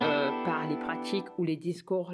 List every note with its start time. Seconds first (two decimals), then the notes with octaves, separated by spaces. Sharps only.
0.01 B3 D4 E4 G4 A4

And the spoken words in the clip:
euh, par les pratiques ou les discours